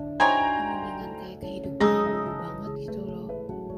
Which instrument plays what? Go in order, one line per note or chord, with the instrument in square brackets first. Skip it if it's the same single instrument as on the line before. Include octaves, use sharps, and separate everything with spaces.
[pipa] D#4 E4 C#5 [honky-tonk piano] C5 G5 A#5 [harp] G#5
[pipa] C#3 D#4 [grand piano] G#3 [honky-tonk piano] D#6 E6 A#6